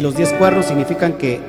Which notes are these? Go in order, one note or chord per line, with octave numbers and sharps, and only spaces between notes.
D4
D5
F#4
D4
E5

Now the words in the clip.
los diez cuernos significan que